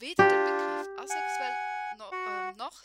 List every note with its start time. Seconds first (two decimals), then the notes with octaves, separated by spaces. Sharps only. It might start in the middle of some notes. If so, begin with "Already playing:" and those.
0.19 D4 F4 G4
1.10 F#5 G#5
2.12 F#4 F#5